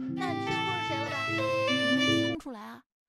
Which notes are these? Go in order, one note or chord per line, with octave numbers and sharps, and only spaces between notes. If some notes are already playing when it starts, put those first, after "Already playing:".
Already playing: C4
E3
G4
A2
E3 A4
A2
A2
A2 E5
A2
C5
A2
C4 D5
C4
D5
A2